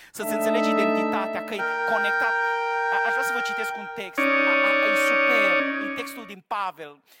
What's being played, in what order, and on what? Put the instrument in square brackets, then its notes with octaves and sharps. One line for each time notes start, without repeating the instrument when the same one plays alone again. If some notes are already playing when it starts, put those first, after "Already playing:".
[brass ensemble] A3 D4 D#4 E5 A5
[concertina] A#4 G5
[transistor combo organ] C#4 D#4 C#5 D5